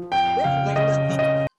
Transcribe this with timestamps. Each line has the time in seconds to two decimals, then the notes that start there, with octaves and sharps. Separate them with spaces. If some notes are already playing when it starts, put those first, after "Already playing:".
Already playing: F3
0.12 F2 G5
0.44 C#3 F5
0.76 C#3 D#5
1.09 C#3
1.19 D#5